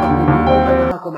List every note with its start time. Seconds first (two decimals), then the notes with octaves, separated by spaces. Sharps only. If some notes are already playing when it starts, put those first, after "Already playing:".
Already playing: D#2 G5
0.09 D3
0.28 D#2
0.47 C4 G5
0.66 C4